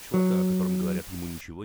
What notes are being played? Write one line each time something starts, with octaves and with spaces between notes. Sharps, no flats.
F#3